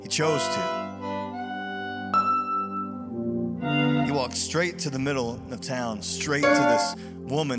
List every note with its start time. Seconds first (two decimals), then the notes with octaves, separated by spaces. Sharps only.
0.20 F4 B4 E5
1.00 D4 B4
1.32 F#5
2.14 E6
3.10 A#2
3.62 D3 B3 F5 A#5
6.43 D4 C#5 F5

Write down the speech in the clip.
He chose to. He walked straight to the middle of town, straight to this woman